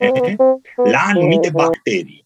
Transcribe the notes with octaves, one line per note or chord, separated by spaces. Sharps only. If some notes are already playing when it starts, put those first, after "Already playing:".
B3
C4
B3
C4
B3
F3
E3
F3
E3